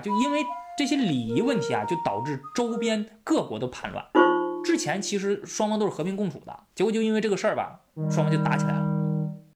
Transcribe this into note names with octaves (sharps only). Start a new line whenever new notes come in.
B5
F5
A#4
A#5
D#6
A#4
D#4 F4 C5 C#6
D#3 G3